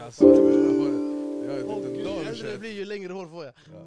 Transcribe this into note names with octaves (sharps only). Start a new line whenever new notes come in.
D4 E4 G4 A4 C5